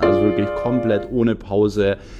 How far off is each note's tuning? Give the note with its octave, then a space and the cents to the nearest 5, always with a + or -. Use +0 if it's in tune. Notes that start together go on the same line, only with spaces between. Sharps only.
F4 +0 G#4 +0 D5 +0